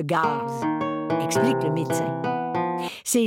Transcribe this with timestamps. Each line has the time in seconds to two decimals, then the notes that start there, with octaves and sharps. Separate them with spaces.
0.23 A#3
0.62 D#3
0.81 C#5
1.10 E3
1.35 C3
1.90 E3
2.24 B3
2.55 F3